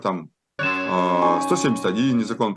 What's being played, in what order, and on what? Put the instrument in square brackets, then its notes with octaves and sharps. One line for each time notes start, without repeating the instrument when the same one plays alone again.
[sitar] F#2 G3 C#5 [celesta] F#6 E7
[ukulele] D#4 F#4 G#5 [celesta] C#6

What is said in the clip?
там 171 а, незаконное